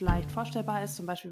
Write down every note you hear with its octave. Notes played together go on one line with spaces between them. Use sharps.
D3 B3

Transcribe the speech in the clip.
leicht vorstellbar ist, zum Beispiel